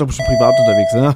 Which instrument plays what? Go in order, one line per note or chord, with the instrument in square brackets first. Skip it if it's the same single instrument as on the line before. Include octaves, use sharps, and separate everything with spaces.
[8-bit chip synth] E5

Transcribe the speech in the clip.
doch bestimmt privat unterwegs, ne?